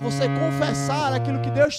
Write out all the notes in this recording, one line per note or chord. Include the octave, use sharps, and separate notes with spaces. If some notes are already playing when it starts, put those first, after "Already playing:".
Already playing: C#3
A#2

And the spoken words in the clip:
você confessar aquilo que Deus